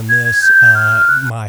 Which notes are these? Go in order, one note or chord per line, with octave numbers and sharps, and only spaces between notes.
G#6
G#6
G6
F6
F#6